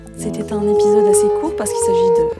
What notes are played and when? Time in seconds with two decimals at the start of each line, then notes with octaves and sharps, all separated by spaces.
0.18 E2
0.50 G#4
1.69 A#4